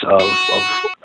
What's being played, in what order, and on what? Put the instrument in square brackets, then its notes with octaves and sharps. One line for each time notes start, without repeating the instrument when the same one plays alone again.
[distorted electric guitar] F#4